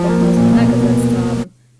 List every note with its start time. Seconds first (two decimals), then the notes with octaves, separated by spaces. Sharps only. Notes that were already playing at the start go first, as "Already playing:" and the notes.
Already playing: F3
0.09 A#3
0.22 F3
0.37 A#2
0.52 B2
0.66 A#3
0.80 B2